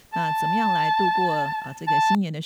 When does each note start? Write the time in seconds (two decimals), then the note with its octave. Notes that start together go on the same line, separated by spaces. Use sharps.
0.13 A5
1.88 A5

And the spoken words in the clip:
那怎么样来度过呃这个新年的？